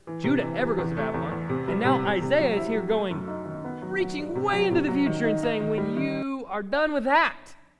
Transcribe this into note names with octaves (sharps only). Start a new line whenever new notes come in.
E3
C3
E3
E3
E2
A3
E2
E2
C3
G3
C3
C3
C3
F#3
E4
F#3
A3
F#2
D#4
D#3
B3
F#3
F#3
G2
C3
F#3
C3
F#3
D#3
D#4
D#4
D#3
G3
D#3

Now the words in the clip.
Judah ever goes to Babylon. And now Isaiah is here going, reaching way into the future and saying, when you are done with that,